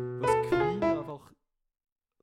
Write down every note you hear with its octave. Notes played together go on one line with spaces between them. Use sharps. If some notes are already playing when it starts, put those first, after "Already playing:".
Already playing: B2
B4
A4
F4
G#4
E4